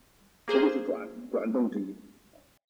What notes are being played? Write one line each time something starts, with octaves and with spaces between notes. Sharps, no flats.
A#3 G#4 C5